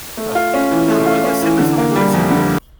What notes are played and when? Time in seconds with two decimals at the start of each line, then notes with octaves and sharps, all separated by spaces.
0.17 A3
0.35 F4
0.54 C#4
0.71 E3
0.88 A3
1.06 F4
1.24 C#4
1.42 E3
1.59 D3
1.78 A#3
1.96 G3
2.13 F2
2.30 D3